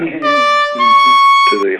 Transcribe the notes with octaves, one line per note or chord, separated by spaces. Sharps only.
D5
C#6